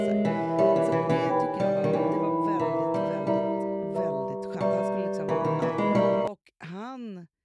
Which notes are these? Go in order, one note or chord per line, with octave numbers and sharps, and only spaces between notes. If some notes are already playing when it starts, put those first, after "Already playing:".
Already playing: G#3 G4 A#4 C#5 E5
E3
G3 G4 A#4 C#5 E5
E3
E3
E3
D#4 A#4 C#5 G5
G3
D#3
E3 D#4 A#4 C#5 G5
E3 E4 A#4 E5 A#5
G3
G3 E4 A#4 E5 A#5
B4 E5 A#5 C#6
G3 B4 E5 A#5 C#6
E3 A#4 E5 A#5 C#6
D#3
E3
G#3
G3 A#4 E5 A#5 C#6